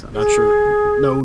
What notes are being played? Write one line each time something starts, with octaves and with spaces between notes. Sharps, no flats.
G#4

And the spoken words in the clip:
sense. Not sure. No,